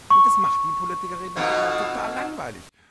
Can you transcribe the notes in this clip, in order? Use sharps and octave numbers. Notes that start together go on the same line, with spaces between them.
C#6
F2 B2 D#4